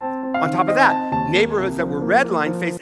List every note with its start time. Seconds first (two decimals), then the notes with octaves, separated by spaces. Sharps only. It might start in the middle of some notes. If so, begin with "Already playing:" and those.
0.01 C4 A5
0.23 C4
0.34 F5
0.45 D#3
0.68 C4 D#5
0.90 C4 A5
1.12 D#2 A5
1.34 A#3
1.57 C2
1.79 F3
2.01 A#3
2.24 A#3
2.46 F3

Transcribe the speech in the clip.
On top of that, neighborhoods that were redlined face